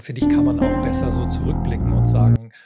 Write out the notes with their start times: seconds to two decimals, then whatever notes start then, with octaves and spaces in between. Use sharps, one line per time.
0.21 E1 D4
0.61 E1 C4
1.01 E1
1.40 E1
1.80 A#1
2.20 A#2